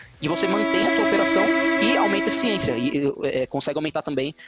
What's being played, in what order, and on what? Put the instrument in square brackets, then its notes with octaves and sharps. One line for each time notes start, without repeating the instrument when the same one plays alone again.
[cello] C#4 E4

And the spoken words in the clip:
e você mantém a tua operação e aumenta a eficiência e é, consegue aumentar também